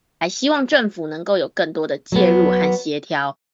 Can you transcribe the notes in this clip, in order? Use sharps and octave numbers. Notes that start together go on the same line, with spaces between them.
F#3 B3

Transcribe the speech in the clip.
还希望政府能够有更多的介入和协调。